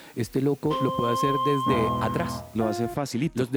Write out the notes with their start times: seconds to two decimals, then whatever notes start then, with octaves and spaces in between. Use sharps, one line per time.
0.70 C4 C6
1.66 B1 E2 G#2
2.61 F4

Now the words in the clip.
Este loco lo puede hacer desde atrás. Lo hace facilito.